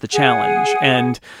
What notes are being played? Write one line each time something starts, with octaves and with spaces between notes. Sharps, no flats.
G#4 F#5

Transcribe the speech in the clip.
the challenge. And